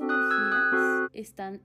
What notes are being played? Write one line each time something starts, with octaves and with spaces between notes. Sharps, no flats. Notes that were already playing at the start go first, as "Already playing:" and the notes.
Already playing: C4 F#4 A4
D#6 F#6
E6 G#6
D#6 F#6
C4 F#4 A4